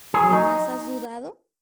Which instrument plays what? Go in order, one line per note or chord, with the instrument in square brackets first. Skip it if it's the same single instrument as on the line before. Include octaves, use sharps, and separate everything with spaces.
[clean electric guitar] G#4
F#3
D#4